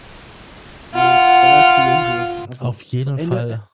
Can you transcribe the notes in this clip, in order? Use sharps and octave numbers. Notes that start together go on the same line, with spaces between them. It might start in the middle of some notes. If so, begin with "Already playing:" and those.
F4 F#5